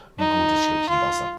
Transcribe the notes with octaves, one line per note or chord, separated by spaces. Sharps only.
D#4
F4